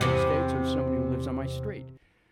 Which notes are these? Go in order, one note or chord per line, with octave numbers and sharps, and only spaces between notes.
E2 C3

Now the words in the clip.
United States or somebody who lives on my street.